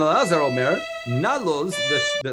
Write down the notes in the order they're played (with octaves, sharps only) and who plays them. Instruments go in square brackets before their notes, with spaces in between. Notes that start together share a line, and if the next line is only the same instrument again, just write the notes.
[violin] E5
D5